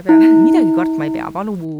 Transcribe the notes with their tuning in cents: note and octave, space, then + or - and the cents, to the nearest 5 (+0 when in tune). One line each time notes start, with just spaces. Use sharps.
E4 -45